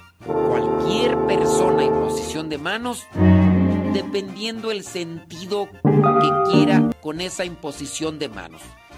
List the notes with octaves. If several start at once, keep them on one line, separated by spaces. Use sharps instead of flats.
D#2 C3 F4 A4
F#2 D#3 D#4 F#4
G#3 C4 D4
D3 G#3 A#3 G4 G#4
G4 F5 D#6
D#3 A#3 D4